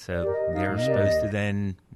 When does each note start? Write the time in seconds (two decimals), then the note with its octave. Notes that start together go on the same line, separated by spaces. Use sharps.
0.11 D5
0.21 G4 A#4
0.32 D#5
0.53 D#4 F5
0.75 D#5
0.86 G4 A#4 D5
0.95 D#5